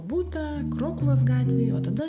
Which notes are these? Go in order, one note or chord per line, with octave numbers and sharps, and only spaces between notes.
D#2
D#3 A#3 D#4
C3
F3 C4 F#4 A#4